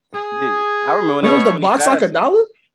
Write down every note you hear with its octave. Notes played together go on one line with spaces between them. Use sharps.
G#4
B2 C#5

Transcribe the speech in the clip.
Dude, I remember when it was the box like a 25 dollar?